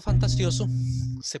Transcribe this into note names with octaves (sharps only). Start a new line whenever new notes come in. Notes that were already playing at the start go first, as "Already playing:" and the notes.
B2 C4